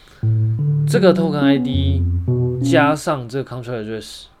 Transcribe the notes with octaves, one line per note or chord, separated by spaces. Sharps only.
A2
D3
F#3
C#4
B3
F2
B2
C#4